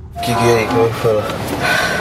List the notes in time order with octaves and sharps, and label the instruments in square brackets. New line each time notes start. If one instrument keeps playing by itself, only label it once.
[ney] F5
[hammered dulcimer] B2 F3 G3
[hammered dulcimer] A#2 F#5 G#5 [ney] C4